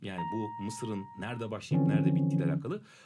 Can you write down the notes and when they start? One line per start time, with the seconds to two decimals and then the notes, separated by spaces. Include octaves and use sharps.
0.18 A#5
1.71 D3 E3 F3 C4 C#4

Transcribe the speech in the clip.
Yani bu Mısır'ın nerede başlayıp nerede bittiğiyle alakalı.